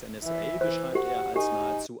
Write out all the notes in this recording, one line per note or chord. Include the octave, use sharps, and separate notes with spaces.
E3 E5
E3 C5
F#4 G4 F#5
D#4 G4 G#5